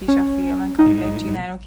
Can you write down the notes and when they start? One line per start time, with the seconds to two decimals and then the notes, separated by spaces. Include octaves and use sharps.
0.08 C#4
0.79 D#4